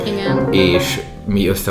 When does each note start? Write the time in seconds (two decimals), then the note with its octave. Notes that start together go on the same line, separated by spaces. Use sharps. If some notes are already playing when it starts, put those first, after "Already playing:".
Already playing: F3 A#3
0.25 C#2 C3 F#3 C#4 C5
0.36 C5
0.48 A#4
0.58 C5
0.74 C#5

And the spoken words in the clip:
Igen. És mi össze